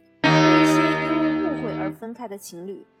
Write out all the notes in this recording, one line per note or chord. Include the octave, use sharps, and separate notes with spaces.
D#2 D#4